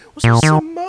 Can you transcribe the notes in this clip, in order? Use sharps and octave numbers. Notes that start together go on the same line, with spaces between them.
A#2
D#3